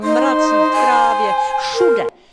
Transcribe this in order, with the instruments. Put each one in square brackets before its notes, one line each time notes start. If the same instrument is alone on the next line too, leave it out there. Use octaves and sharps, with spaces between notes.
[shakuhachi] D#4 [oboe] C5
[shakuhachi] G#5
A#4